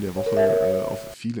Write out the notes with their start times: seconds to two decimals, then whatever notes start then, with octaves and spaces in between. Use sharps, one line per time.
0.16 C#5
0.26 A#4
0.37 E5
0.47 C#5